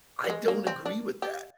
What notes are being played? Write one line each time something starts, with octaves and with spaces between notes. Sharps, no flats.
G3
G#3
A#3
C4
D4
G4